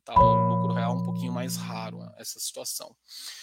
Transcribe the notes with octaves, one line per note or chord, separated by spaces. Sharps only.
A#2 F3 C#5 B5